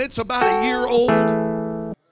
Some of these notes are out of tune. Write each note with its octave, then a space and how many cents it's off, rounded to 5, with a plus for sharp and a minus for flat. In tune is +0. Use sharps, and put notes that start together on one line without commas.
F#4 +5 A4 +0 G5 +25
E3 +0 A3 +0 G#4 +0